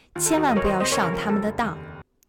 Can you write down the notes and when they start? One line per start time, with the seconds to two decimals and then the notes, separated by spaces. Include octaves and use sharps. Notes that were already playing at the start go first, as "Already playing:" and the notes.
0.15 D#2 F4
0.26 A4
0.32 D#2
0.38 F#4
0.49 F1 D#5
0.56 A#4 C#5
0.64 D#2 C5 D#5
0.80 C4 C5 D#5
0.92 A#4 C#5
0.97 C#3
1.03 A#4 C#5
1.13 F3 A#4
1.29 C#3 A4
1.45 F1
1.63 D#2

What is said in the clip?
千万不要上他们的当。